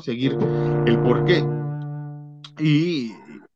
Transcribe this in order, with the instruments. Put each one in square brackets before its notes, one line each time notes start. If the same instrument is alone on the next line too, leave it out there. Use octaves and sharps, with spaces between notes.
[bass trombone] A#2 [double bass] D3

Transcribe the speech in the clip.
Seguir el por qué. Y,